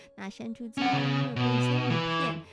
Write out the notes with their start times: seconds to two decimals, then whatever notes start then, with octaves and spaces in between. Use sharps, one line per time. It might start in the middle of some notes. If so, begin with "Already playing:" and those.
0.78 C#4 F#5
0.93 C#3
1.36 B2
1.90 E3